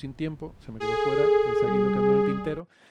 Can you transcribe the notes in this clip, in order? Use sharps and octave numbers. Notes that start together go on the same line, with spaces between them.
G#4 A4
G3